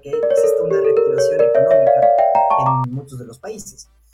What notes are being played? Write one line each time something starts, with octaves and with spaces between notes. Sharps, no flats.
A#4
D5
C#5
A#4
A4
G4
A4
A#4
C#5
A#4 D5
C#5 E5
C#5 E5
D5 F5
D5 F5
E5 G5
G5 A#5
A5 C#6
A#5 D6